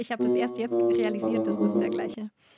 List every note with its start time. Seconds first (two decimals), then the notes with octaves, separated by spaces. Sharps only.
0.19 B2
0.71 A#2
1.22 A2
1.35 A2
1.47 G#2
1.60 G#2
1.74 A#2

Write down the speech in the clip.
Ich habe das erst jetzt realisiert, dass das der gleiche